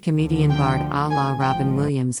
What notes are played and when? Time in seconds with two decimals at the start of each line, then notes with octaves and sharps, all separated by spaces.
0.18 D2 D3 F3
0.50 G5
1.11 G#5
1.40 G#1 G#2 F3 G5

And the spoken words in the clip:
comedian bard a la Robin Williams